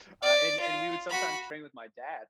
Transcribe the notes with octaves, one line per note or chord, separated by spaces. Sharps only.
D5
F4
F#4 B5